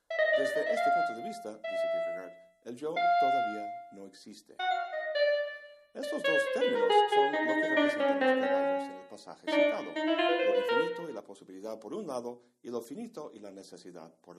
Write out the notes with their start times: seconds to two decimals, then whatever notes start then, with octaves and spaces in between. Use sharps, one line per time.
0.10 E5
0.18 D#5
0.33 D5
0.44 D5
0.55 D#5
0.66 E5
0.77 F5
1.64 E5
2.96 F5
4.59 F#5
4.71 F5
4.93 D#5
5.15 D5
6.03 D5
6.24 C#5
6.46 C5
6.61 B4
6.75 A#4
6.90 G#4
7.12 G#4
7.33 D#4
7.48 D#4
7.62 D#4
7.77 D4
8.00 C#4
8.21 C4
8.43 C#4
9.47 D#4
9.52 D4
9.96 D#4
10.07 E4
10.18 F4
10.28 B4
10.39 C5
10.54 B4
10.69 A#4